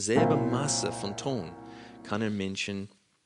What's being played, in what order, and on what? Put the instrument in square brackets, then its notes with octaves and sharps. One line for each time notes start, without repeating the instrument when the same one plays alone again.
[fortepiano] C2 A#2 F#3 E4 C5 F5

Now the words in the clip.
selben Masse von Ton kann er Menschen